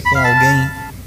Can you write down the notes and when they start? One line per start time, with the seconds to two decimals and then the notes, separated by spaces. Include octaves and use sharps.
0.06 B5
0.15 F5
0.25 A5